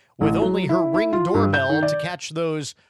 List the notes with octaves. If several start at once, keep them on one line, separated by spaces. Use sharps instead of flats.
A1
F#3
E4
E4
F4
G2
G6
D#3
D5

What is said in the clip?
with only her ring doorbell to catch those